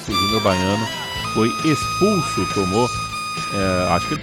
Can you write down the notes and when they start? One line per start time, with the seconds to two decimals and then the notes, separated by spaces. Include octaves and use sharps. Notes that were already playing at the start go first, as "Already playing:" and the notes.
0.11 D6
0.49 A#5
0.87 B5
1.24 D#6
3.12 D#6